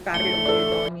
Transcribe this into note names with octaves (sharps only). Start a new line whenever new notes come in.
A2 D3 A3 C#7 G7
D4 A4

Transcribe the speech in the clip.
Κάρλο Γκολντόνι,